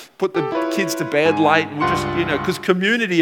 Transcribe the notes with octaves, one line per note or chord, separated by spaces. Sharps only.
G4 A4
E4 F4 B4 C#5
G#2 G#5
C#2 G2 F4 F#5 C6 C#7